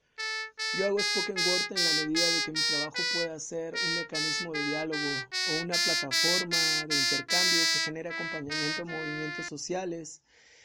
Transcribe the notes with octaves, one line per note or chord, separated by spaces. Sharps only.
A4
A4
G#4
G#4
G4
G#4
A#4
B4
A#4
A4
G#4
G4
F#4
F4
E4
F4
F4
E4
E4
D#4
F4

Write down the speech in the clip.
Yo hago spoken word en la medida de que mi trabajo pueda ser un mecanismo de diálogo o una plataforma de intercambio que genere acompañamiento a movimientos sociales